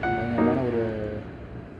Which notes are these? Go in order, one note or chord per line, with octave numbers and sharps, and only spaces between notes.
A#2 F#5
F#3 A#3 D#4
A#2